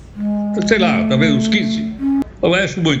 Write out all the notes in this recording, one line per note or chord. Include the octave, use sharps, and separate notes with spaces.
G#3
A3
C#4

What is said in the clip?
Sei lá, talvez uns 15. Eu acho muito.